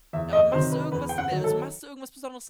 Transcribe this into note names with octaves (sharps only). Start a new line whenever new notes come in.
E2 E5
D#5
C3 D#3 F#3 C5
B4
E2 B4
G5
F#5
D#3 F#3
A4